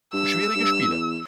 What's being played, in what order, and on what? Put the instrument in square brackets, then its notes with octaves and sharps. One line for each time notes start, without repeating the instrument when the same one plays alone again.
[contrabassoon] G2 [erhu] E6
[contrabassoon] G2
E2